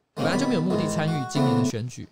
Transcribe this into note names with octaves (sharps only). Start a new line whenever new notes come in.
G#3 A#3 C4 C#4
B2 D#3 G3 B5
G#2 D#3 E3 G#3
F#4
C#3 E3 A3 B3 C4 D4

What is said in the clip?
本来就没有目的参与今年的选举。